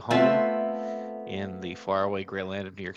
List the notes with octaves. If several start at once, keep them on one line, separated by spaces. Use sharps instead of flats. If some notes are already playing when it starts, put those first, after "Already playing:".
A3 B3 C4 F4 A4 E5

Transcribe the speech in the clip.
home in the faraway great land of New York